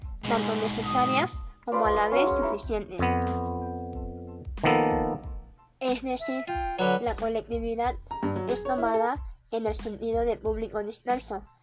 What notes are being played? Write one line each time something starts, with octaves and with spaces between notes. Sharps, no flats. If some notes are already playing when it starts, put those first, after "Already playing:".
G#2 B2 G#3
D#6
F4 B4 C5 D5
D#6
F#3 C#4
G#3
D#4 E4
F2 B3
D#3 F3 A#3 B3 A4
E5
F4 G5
D3 F#3 B4
A#5
G2
F#3
G#4
C#5
E4
A4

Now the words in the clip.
tanto necesarias como a la vez suficientes. Es decir, la colectividad es tomada en el sentido de público disperso